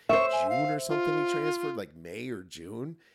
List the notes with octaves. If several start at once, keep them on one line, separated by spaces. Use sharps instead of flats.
C5 E5 C#6
G#5
F5
F4